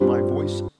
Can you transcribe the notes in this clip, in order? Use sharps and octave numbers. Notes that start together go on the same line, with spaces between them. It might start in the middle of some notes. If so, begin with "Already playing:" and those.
Already playing: G2 G3 C4 F4 G4